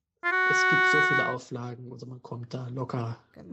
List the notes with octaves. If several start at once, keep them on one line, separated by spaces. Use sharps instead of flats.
F4
F#4